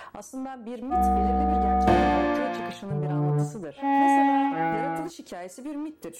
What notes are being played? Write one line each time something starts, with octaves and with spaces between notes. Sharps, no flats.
C2 B3
A#2 F3 D4
D3
C#4
E3